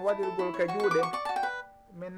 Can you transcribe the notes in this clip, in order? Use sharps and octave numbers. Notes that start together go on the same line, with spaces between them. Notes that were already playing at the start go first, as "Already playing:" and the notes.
Already playing: A5
E4
A4
E4
C#5
F#4 C#6
B4 C#6
D6
F#4 C#6
D5 C#6
F#4 A5
G5
B4